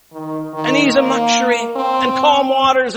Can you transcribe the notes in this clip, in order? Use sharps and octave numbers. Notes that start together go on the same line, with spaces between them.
D#3
D#3
A#3
C4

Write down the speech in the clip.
and ease and luxury and calm waters